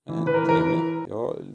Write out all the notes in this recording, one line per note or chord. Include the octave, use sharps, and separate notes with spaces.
E3
E3 B4
A#4
E3
A#4